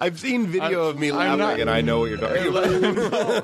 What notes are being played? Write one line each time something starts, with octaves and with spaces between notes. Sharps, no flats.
D4
A4
D#2
E6
F#4